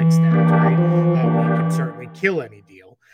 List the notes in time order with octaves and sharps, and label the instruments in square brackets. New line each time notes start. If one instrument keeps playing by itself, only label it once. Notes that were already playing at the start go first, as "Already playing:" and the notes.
Already playing: [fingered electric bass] E3
[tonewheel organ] A#3 D4 G4
F3
A#3 D4 G4